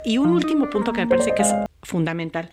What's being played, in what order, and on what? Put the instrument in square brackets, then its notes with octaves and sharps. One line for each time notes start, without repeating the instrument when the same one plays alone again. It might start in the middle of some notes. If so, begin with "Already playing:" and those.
Already playing: [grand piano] D#5
[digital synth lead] F3
D#4
D4
C4
A#3
[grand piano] C5
D5
D#5
[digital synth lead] G#3 [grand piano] F5
[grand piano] F5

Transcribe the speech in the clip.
Y un último punto que me parece que es fundamental.